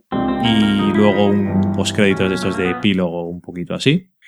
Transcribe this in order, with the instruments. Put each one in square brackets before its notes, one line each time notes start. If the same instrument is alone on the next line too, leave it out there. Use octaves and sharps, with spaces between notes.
[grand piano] C#2 C3 F3 A3 D4 [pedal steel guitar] C4
[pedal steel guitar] C4
A#3
A#3
[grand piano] C#3 F3 G#3 [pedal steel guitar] D#4
[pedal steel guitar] E4
D#4
[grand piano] G1 G2 E3 G3
[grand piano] B1 A#2 F#3 [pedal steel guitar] C#4
[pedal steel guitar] A3
A#3
B3